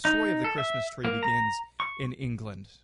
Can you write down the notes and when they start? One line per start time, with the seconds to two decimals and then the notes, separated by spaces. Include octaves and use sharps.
0.05 D#4
0.44 A4
0.58 E5
1.05 A#3
1.23 A#5
1.80 C#6